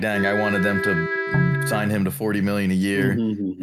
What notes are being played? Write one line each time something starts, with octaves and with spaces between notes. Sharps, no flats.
E4 G4 G#6
C#3